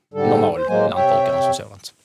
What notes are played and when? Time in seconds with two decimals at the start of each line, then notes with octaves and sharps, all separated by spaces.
0.14 G#2 D3 G3 A4
0.56 C5
0.68 A2 F#3 G#3 A#3 C5 G#5
0.95 C3 C#5 E5 G5